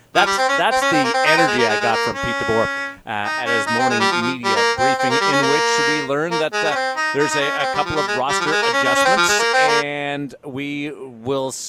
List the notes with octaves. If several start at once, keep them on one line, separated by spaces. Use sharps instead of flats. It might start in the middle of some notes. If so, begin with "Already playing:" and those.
F3
G3
C4
C#4
C4
C#4
C4
A#3
C4
D#4
C4
G#3
A#3
G#3
G#3
A#3
C#4
D#4
C#4
D#4
C4
G#3
G3
F3
F3
G3
A#3
C4
C4
A#3
G3
C#4
A#3
A#3
G#3
G#3
C#4
C4
D#4
D#4
D#4
C#4
C#4
C4
G3
F3
G3
G#3
G3
F3
G3
G#3
A#3
C#4
C#4
C#4
C4
F3
G#3
A#3
C4
A#3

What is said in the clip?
That's that's the energy I got from Pete DeBoer uh, at his morning media briefing, in which we learned that uh, there's a, a couple of roster adjustments, and we will